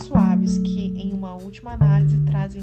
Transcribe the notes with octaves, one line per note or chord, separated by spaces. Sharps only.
F#3 A3
D3